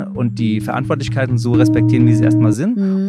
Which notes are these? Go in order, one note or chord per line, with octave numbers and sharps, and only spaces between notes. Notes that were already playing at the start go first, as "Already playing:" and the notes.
Already playing: G3
A#2
D#4
A#2
A#2
A#2
A#2
D#4
A#2
D#4
D#4